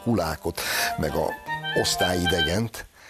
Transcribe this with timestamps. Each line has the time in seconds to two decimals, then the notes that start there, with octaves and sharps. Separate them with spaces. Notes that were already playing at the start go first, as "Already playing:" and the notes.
Already playing: G3
0.70 A#3 D#5
0.90 F5
1.08 G3 G5
1.28 A5
1.47 D#3 A#5
1.62 G5
1.72 A5
1.86 F3
1.98 G5
2.24 A3 G5
2.36 G5